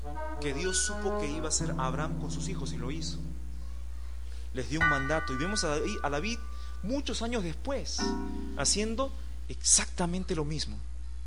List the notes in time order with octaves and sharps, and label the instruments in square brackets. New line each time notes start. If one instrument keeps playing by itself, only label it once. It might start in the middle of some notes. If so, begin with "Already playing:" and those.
[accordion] D3
D#4
D3
C#3
F#6
G#3
B2
[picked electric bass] D3 E3 C4
[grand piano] D6 F#6 A#6 B6
[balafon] G3 A3 B3 C#4 D#4 G4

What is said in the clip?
que Dios supo que iba a hacer Abraham con sus hijos y lo hizo. Les dio un mandato y vemos a David, muchos años después haciendo exactamente lo mismo.